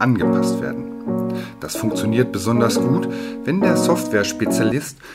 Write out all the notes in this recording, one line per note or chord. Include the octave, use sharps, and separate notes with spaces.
A#2 F#3 A#3 C#4
A#2 F#3
E4
D#4
A#2 F#3 A#3 C#4
G#3
A#3
B3
A#2 F#3 A#3 C#4
A#2 F#3 B3 D#4
A#2 F#3 C#4 E4